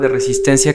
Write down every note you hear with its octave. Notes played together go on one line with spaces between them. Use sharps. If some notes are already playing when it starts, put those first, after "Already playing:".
Already playing: G4
G#4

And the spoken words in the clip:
de resistencia